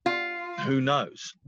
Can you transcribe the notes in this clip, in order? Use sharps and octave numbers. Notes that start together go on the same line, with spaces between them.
F4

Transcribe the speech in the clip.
Who knows?